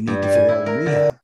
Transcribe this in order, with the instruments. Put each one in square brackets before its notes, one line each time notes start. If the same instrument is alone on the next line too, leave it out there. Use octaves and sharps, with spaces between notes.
[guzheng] G2
G3
G#5
E4
A#4
D3